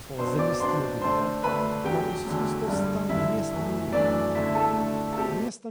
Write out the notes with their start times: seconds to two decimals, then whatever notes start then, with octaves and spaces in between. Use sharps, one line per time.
0.18 B2 F#3 B3 D4 C5 C6
0.39 D5 D6
0.60 B2 F#3 B3 D4 C5 C6
1.02 D3 A3 D4 C5 C6
1.43 D3 A3 D4 B4 B5
1.84 E2 D3 F#3 A3 G4 G5
2.26 E2 D3 F#3 A3
2.68 G2 D3 G3
3.09 G2 D3 G3 E4 E5
3.51 F#2 E3 A3
3.93 F#2 E3 A3 D4 D5
4.35 D3 A3 D4 E4 E5
4.55 A3 A4
4.76 D3 A3 D4
5.13 A4
5.18 B2 A3 C4 G4